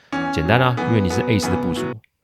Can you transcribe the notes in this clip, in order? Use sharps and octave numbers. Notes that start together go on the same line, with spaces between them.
E2 E3 C#4
F#2 F#3
F#2 E3 B3
F#2 F#3 B3
F#2 C#3 E3 B3
A2 F#3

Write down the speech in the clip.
简单啊，因为你是 Ace 的部署。